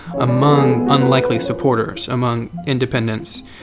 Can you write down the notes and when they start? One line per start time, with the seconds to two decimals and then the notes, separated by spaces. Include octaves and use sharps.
0.14 C#3 E3 G#3 C#5
0.28 D5
0.42 C#3 E3 G#3 B3 A4
0.57 G#4
0.72 B2 G#3 B3
0.86 F#4
0.94 C5
1.01 C3 F3 A3 B4
1.15 B4
1.29 F#2 C#3 F3 C5
1.45 C#5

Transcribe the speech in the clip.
among unlikely supporters, among independents